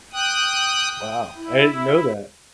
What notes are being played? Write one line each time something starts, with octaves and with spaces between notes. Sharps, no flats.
G5 D#6 F#6
E4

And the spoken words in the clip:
Wow, I didn't know that.